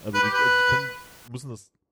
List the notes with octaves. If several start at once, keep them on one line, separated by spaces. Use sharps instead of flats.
B4
G4
B4